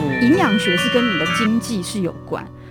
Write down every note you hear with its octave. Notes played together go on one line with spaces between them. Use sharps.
A6 A#6 D7
F6 F#6 A#6 D7 G7
F#6 A6 B6 D7 F7 G7
D6 D#7 F7 G7
D#6 E6 G#6 A#6 G7
E6 F6 G6 G#6 C#7 D#7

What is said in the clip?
营养学是跟你的经济是有关。